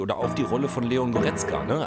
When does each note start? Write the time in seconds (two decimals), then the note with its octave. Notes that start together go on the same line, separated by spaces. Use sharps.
0.22 A#1 F2 D#4 D6
1.15 E2 G2 G#3 A3 B3 E4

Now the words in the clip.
oder auf die Rolle von Leon Goretzka. Ne?